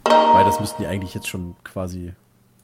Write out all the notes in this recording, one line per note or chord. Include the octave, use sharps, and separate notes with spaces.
A#3 D#4